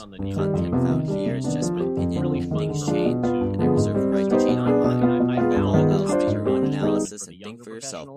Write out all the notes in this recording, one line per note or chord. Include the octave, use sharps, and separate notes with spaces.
G2
D#3 G3
F2
C3 F3 B3
D#3
G3 D4
C3
D#3 B3 D4
F3
C4 G4
F2
D3 F3 C4
F2
D#3 G#3
D3
F3 G#3 D4 F4
B2
B3 F4
G2
D3 F3 G#3 B3
G#2
G3 C4
G3
B3 D#4 G4 C5
B2
B3 D4 G#4
B2
B3 F4
B2
G#3 B3 F4
G2
D#3 G#3 B3 F4
G3
D4 F4 C5
G#2
G3 C4 G4
D3
G3 B3 D#4 G#4